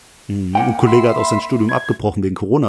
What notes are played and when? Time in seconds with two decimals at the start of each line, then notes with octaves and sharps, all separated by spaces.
0.55 A#3 F#5 G5
0.87 E5 B5 C6
1.69 G#6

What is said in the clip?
Mhm. Und Kollege hat auch sein Studium abgebrochen wegen Corona.